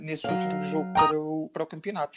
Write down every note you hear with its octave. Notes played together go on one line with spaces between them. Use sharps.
F#3 F5
G5 A#5 D#6